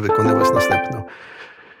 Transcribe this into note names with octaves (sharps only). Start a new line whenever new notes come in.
A4
C4 F4 A4
C5
D5
G5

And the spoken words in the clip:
wykonywać następną.